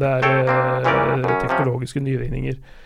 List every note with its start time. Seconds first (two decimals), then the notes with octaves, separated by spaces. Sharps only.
0.22 A3 C4 A4 C5 C#5 G5
0.47 A#3 C4 D4
0.84 A#2 E3 C#4 G4 A#4 D5
1.24 F#2 C#4
1.49 C3 F3 C#4